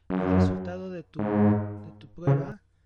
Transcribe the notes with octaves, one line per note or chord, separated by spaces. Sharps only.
F#2
G#2
C#3